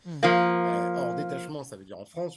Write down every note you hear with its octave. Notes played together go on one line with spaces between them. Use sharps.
F3 A#3